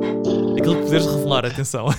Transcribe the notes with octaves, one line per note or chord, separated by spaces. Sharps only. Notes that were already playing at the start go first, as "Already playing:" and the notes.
Already playing: A#2 G3 D4 A4
A#2 G3 D4 A4
G3 D4 A4
G3 D4 A4